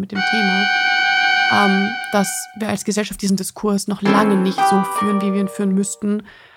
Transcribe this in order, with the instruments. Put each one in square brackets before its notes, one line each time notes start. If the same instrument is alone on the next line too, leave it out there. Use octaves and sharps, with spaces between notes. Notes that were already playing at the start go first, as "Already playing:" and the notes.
[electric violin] F#5 G5
[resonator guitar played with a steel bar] E3 C4 C#4 [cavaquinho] A4 A5
[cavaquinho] G4 B4 D#6 [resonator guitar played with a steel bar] G5
[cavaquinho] A#4 D5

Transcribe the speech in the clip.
mit dem Thema, ähm, dass wir als Gesellschaft diesen Diskurs noch lange nicht so führen, wie wir ihn führen müssten,